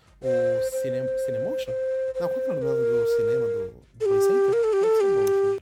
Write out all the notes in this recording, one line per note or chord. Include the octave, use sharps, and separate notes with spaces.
C5
C5
C5
C5
A#4
A4
G4
A#4
A4
G4
A4
G4